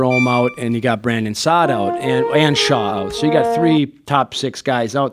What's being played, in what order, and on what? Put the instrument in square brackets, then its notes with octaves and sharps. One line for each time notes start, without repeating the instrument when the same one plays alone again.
[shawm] D6
[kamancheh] F4
A#4
G#4
A#3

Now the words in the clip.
Strome out, and you got Brandon Saad out, and and Shaw out. So you got three top six guys out.